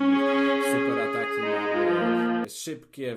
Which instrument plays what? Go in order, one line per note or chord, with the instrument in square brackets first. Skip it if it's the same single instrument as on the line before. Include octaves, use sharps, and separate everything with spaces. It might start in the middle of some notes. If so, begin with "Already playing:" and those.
Already playing: [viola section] C#4
[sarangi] G#4
[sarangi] G#3 [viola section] D#4
[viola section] F4
[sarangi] F3
[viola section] A#3